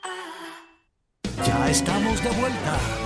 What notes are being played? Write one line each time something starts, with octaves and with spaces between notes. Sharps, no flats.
C3 F#3 C4 C#4 B4 F5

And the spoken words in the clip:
Ya estamos de vuelta.